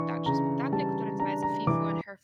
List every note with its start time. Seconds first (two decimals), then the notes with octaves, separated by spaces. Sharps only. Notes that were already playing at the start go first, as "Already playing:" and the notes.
Already playing: E3 D4 C#6
0.26 C#3 A#5
0.72 G3 A5
1.20 D4 A#5
1.43 A#5
1.67 E3 D6